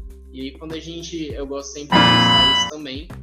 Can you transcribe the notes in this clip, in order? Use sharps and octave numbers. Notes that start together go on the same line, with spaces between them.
F2 A#2 B5